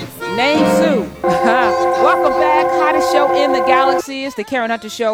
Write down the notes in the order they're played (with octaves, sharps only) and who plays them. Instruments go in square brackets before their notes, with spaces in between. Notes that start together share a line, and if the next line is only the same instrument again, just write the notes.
[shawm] A#4
[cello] F#3 G#3 [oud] A#3 C4 [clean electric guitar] D4 D#4
[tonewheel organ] F4 C5 F#5 G5 C6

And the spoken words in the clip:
Name Sue. Welcome back. Hottest show in the galaxy is the Karen Hunter Show.